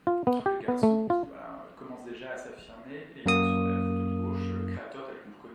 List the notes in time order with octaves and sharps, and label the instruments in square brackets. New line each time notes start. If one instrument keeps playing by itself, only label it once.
[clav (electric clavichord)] F4
B3
G4
B3
A3
F4
[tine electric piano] F#2 A#3 D#6